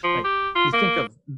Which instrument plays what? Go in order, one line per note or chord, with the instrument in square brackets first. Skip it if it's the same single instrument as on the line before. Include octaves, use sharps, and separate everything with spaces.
[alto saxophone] F3
G4
F4
A#3